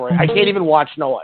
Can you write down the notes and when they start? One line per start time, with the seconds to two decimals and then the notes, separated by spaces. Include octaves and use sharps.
0.10 F3
0.19 D#3
0.29 A#3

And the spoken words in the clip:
Right, I can't even watch Noah.